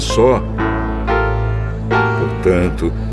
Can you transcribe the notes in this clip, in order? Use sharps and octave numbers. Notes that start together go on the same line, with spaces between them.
C5
F#2 A2
F4 G4 A4 A#4
A#3 F#4 G4 A#4 G#5 A5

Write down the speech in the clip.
só. Portanto,